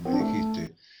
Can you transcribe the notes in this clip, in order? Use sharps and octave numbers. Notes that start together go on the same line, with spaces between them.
C4
D4
A3